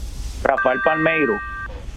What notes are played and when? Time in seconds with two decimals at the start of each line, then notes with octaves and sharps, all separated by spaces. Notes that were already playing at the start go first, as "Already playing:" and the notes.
0.57 D6 G6
0.84 A#6